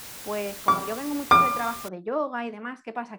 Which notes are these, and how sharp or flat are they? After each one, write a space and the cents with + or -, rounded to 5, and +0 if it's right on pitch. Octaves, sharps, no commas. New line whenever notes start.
D6 -30
D6 +25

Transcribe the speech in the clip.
pues como yo vengo mucho de trabajo de yoga y demás, ¿qué pasa?